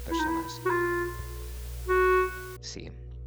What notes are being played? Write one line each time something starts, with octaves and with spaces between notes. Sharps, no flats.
E4
D#4
E4
F#4
F4
F#4